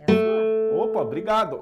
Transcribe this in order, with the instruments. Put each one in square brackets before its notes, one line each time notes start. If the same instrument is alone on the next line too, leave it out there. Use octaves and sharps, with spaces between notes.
[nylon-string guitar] A3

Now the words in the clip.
É sua. Opa, obrigado.